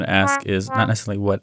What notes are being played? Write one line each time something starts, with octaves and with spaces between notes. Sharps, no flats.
C#4
C4